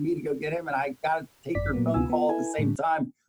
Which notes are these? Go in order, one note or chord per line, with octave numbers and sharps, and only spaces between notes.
G#1 F#2 D5 B6
A#2 F#3 A#3 B3
D2 C3 B3 F4 G#5 E6
B3 F4
E4 A4 B4 G#5
A2 D3 G3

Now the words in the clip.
me to go get him, and I got to take your phone call at the same time.